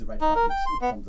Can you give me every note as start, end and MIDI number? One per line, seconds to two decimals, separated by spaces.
0.21 0.34 63
0.35 0.46 70
0.50 0.65 79
0.66 0.77 84
0.81 0.90 59